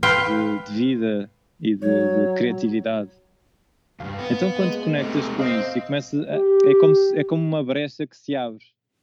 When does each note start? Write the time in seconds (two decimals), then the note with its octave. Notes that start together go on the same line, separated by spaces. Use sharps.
0.03 B4 F5 G5 C6
1.82 F#3 C#5
4.00 D2 G2 F5
4.19 B3
4.59 G#3 A#3
4.99 C3 A3
5.39 C4 C5 D#5 F5
6.34 G4